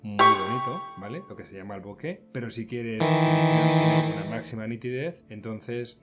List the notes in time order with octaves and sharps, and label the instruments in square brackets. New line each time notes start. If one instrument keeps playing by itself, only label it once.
[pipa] G4 C#6
[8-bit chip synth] D#3 E3